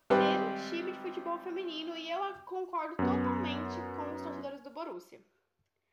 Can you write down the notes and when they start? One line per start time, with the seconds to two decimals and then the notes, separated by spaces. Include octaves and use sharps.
0.10 G#1 G3 C4 G4 B4 C5
2.99 F#2 B3